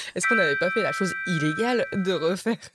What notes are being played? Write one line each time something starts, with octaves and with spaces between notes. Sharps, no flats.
E6 G6 B6 D7